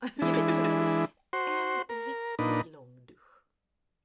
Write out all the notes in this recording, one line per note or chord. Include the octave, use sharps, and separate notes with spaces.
E3 G#3 D4 E4
F#4 C5 C6
A#4
A#2 D4 D#4 B4